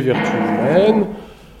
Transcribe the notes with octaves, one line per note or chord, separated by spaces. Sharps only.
F2 G#2 E3 A#3